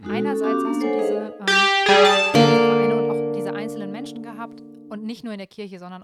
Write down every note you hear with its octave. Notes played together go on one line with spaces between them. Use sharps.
G#3 D#4 F#4 A4
C#4 A4
B3 C#4 F#4 G4 F5 D6
A#3 D4
A4 C5 C#5 F#5 G#5
D#4 G#4 B4 D#5 F5
G4
G3 G#4
A5
D3 A#3